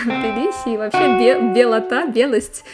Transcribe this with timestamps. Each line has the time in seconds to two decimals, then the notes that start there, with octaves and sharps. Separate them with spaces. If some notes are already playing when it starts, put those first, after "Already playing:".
0.10 C4
0.94 F#4